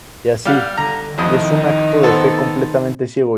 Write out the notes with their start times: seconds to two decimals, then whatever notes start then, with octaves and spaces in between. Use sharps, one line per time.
0.45 G3 F5 F#5
0.77 D3 A#5
1.18 A1 F2 D#3 D#4 D#5
2.03 B3 A4 C5